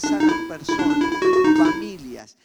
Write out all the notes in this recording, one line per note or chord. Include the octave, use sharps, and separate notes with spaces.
D4
D#4
E4
E4
D4
D4
E4
E4
F#4
F#4
D#4
D#4
E4